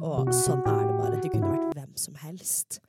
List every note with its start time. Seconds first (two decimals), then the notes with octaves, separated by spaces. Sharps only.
0.18 C3
0.27 B2 F#4
0.47 C3
0.65 A2 G4
1.03 F#4
1.34 A2
1.42 G2 E4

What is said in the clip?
og sånn er det bare. Det kunne vært hvem som helst.